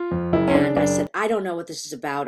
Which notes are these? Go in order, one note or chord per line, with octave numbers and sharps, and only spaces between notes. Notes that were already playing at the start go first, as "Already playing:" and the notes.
Already playing: F4
F2
F#1 E4
C#4
C#3 D4
F#1 D4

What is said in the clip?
and i said i don't know what this is about.